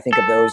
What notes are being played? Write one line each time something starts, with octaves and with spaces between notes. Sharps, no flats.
A4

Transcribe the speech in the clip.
think of those